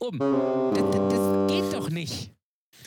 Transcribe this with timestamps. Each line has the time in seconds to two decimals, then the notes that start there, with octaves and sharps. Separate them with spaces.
0.20 C#3
0.32 C3
0.71 G#2
0.75 G2